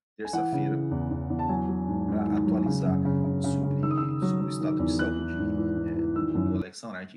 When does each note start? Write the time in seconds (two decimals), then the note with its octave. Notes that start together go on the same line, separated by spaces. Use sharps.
0.25 G#5
0.33 E3 F#5
0.52 C#3
0.72 E3
0.91 E2
1.11 E2
1.30 E2
1.39 A5
1.49 F#3 G#5
1.68 F#3
1.88 G#2
2.08 G#2
2.27 D#3
2.46 F#3
2.66 C#3
2.85 F#2
3.05 C#3
3.24 C#3
3.44 C#3
3.63 C#3
3.83 D#3 E6
3.91 D#6
3.98 D#3 E6
4.22 F#3
4.41 F#3
4.61 D#3
4.79 E2
4.99 E3 F#6
5.19 E3
5.38 G#2
5.58 E3
5.77 G#2
5.97 E3
6.15 D#3 E6
6.35 F#2